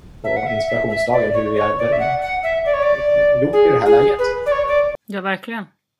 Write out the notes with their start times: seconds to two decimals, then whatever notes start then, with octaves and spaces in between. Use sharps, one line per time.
0.24 E5
0.36 F#5
0.46 E5
0.67 E5
0.89 E5
1.12 D5
1.33 C#5
1.55 C#5
1.78 D5
1.92 E5
1.99 F#5
2.21 F#5
2.43 E5
2.65 D5
2.73 C#5
2.82 D5
3.52 G#4
3.85 G#4
4.18 B4
4.46 D5
4.51 C#5
4.67 D5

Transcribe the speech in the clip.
på inspirationsdagen, hur vi har gjort i det här läget. Ja, verkligen.